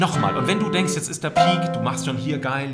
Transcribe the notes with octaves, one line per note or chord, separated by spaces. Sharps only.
D3 G3
E3 C4 F5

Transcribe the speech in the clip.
nochmal. Und wenn du denkst, jetzt ist der Peak, du machst schon hier geil,